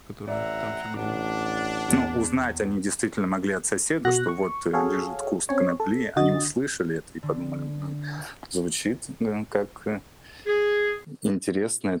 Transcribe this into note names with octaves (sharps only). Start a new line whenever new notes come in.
A1 C4 D5 E5 F#5 A#5
A1 D4 F#5
E2
B2 F#4 F#6 A#6
C#6
F#4 G#4 A4 C#5 F5
C4 C#4 C#5
A4
D3 F#4 D#5 A6
D3
G#4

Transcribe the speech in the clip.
который там фигурирует? Ну, узнать они действительно могли от соседа, что вот э, лежит куст конопли, они услышали это и подумали, звучит да, как э, интересный